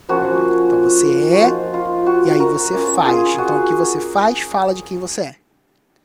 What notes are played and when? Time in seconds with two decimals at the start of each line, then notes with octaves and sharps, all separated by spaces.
0.09 F3 A#3 C#4 F4 F#4
1.33 F#4
1.40 F3 A#3 D#4 F4
1.74 F4
2.06 F#4
2.39 F#4 A#4
2.72 A#3 C#4 F4
3.05 F4 G#4
3.38 F#4